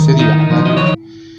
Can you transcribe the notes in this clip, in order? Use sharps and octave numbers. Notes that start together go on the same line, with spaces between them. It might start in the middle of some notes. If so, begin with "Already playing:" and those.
Already playing: D#3
D#4 D#5
F3
D#5
C#5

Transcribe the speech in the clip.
se divaga, güey.